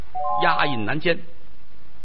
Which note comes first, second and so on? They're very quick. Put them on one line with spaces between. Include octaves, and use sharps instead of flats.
F#5 D5 C6 G#5